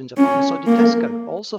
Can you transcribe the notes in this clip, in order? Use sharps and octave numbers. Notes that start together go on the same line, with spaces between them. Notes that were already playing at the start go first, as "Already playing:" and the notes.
C#4
A#3